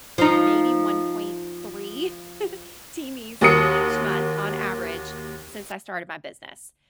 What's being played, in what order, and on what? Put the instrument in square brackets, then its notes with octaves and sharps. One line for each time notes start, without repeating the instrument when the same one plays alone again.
[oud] F3 D#4
[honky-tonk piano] D#2 F#4 A#4 D#6 C#7